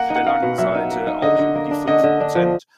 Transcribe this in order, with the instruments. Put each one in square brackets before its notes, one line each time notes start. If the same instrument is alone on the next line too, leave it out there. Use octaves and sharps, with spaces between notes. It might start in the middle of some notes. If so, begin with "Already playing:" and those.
Already playing: [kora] A#3 [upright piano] F#5
[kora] D#4
[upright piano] F#5
[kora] A#3 [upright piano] F5
[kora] B2
[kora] F#3 [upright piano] E5
[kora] D#4
A#3
D#4
[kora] D3 [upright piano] D#5
[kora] D3
A#3
D4
[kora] D3 [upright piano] D#5
[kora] D3
D4
F3